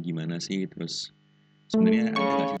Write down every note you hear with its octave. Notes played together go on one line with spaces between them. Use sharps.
A3
C#3 C#6